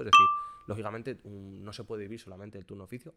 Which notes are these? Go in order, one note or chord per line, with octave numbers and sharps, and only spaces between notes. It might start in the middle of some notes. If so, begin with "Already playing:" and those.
D6 E7